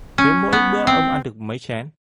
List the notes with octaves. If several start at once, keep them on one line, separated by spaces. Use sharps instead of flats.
C#4
B3
C4